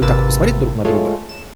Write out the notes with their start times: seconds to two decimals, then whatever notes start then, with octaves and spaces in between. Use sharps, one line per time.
0.02 G#1 C3 A#3 B4 E6 A6
0.85 G#3 A3 F4 A4 C#5
1.29 E7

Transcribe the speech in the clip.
вот так вот посмотреть друг на друга,